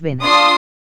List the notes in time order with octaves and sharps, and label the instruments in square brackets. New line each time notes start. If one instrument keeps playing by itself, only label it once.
[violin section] D4 F4 C6 D#6